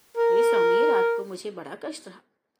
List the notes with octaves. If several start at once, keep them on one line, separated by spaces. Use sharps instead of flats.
A#4